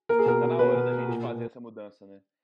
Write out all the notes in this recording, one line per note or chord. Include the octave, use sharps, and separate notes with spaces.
A#3 A#4
G#4
B2 A#4
B2
B2 B4
B2
A#3
A#2
A#2